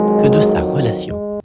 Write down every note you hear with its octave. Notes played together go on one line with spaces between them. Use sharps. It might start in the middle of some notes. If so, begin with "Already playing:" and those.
Already playing: F2 D#3 F#3 G#3
G#3